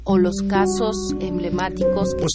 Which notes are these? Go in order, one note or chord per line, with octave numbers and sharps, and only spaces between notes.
G3
F#4
D4
F#3
C5
F#3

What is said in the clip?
o los casos emblemáticos que pues